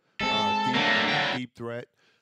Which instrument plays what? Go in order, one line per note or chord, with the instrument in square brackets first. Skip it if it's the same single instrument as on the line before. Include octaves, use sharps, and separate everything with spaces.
[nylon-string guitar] G#3 C4 [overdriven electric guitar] A4
[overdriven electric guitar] F#3 A3 [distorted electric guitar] A#3 D4 [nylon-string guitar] A4 C#5 F#5
[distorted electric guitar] F2 D3 [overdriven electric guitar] G5